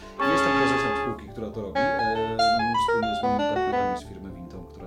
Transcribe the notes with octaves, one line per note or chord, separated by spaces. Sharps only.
C#4 G#4 A5 C#6
C#4
G#5
A4
F5
G#5
B5
A#4
F5
B3
D4
F#4
B3